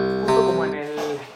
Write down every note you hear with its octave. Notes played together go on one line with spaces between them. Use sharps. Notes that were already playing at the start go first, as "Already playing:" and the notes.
Already playing: C2
C3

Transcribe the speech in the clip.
justo como en el.